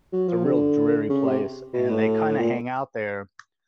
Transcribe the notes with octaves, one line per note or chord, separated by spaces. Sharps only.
F#3
F3
D3
C#3
C3
B2
A2
A#2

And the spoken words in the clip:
It's a real dreary place and they kind of hang out there